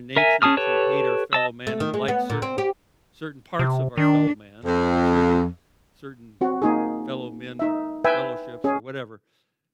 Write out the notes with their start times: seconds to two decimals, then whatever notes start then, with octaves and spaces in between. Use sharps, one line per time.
0.16 A#4 E5 G#5
0.42 C#4 G#4 A5 D#6 F6
0.57 G4 A4 B4 C#5 A5
1.33 D#5 A5 E6
1.67 A3
1.80 D#3
1.94 G#3
2.08 B3
2.30 A#2
2.42 C4
2.58 G4
3.59 C3
3.97 D#3 D4
4.64 F2
6.41 C4 F#4
6.62 A#3 D#4 G#4
7.59 D#4 E5
8.04 B4 E5 G5 G#5
8.64 C#4 G#4